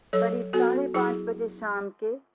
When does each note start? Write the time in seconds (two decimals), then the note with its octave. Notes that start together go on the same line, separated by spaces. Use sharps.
0.13 F#3 A4 C#5
0.53 B3 F#4 A4
0.94 F#3 E4 G#4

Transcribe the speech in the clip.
करीब साढ़े पाँच बजे शाम के